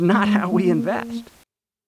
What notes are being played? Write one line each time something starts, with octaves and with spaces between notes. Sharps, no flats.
G#3
A3
A#3
A#3
A#3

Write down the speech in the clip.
not how we invest.